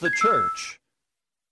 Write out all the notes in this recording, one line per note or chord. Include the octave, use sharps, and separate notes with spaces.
G#6
C7
E6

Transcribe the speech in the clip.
the church.